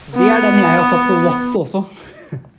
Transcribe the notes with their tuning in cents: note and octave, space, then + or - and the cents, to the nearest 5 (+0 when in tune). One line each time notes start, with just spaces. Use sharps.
B3 +0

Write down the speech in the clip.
Det er den jeg har satt på Watt også.